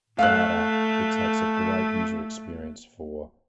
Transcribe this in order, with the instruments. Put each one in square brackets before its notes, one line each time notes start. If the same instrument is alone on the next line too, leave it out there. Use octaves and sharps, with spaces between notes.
[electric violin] A3 [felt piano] F5 F#6